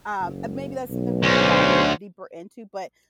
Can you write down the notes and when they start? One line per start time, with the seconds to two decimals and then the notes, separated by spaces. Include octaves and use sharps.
0.20 F#1
0.89 B1
1.23 D2 C#4 D4 C5